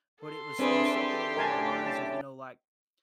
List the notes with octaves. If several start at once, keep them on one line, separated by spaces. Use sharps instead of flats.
A4 C6
C4 D4 E4 G#4 B4 C5
G4
F#2 A2 D4 A#4 G#5 A5
C#3 E4 A5 D6